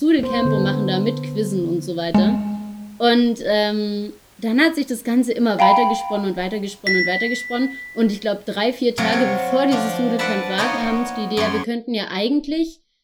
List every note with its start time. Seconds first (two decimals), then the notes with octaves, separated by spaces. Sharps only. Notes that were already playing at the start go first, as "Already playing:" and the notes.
0.19 B3 C5
0.45 D3 B3 A4
2.15 G#3
5.59 F5 G5 A#5 B5
6.87 B6
8.98 C3 F#3 F4
9.12 C#5
9.71 F3 D4 F4
10.19 B4 D5 E5 F#5 A5 B5
10.58 A#3 B3 D#4 C#5 D#5
11.37 F#2 C#5 C6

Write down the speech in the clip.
Sudelcamp und machen da mit Quizzen und so weiter. Und ähm, dann hat sich das Ganze immer weitergesponnen und weitergesponnen und weitergesponnen. Und ich glaube, drei, vier Tage bevor dieses Sudelcamp war, haben uns die Idee, ja, wir könnten ja eigentlich